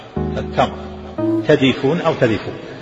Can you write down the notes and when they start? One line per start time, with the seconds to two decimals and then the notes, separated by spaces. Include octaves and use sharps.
0.16 D#2 G#3 F#4
1.18 A2 D#4 E4 D#5